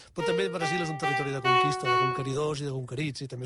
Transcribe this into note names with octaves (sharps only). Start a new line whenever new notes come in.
A#4
G4
G4
F#4
F#4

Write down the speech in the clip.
però també Brasil és un territori de conquista, de conqueridors i de conquerits, i també